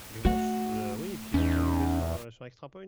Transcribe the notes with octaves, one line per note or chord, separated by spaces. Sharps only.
A3 F#4 F#5
E2 C#4 D#4